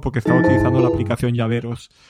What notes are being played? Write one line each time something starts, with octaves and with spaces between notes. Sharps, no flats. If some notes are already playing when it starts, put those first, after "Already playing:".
F3 D#4 E4 A4 A6
G2 E4 G#4 C5 A5
F4 B4
G2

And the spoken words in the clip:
porque estaba utilizando la aplicación llaveros